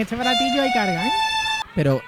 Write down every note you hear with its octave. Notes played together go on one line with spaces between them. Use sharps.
F5
F#5
A5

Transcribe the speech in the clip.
este baratillo hay carga, ¿eh? Pero